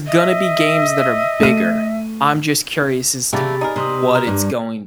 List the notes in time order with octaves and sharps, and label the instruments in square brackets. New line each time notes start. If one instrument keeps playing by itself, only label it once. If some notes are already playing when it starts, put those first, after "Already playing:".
[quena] D#5 [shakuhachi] E5
[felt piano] A3 D#7
[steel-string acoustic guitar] C3 [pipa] G3 A3 A#3 [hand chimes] G#4 B5 A6
[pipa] D#4 G#4 A#4 [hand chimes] D5
[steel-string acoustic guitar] C3 [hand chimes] A#5 C6 D#6
[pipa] A#4
[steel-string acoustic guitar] G2 [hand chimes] D5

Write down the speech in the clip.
gonna be games that are bigger. I'm just curious as to what it's going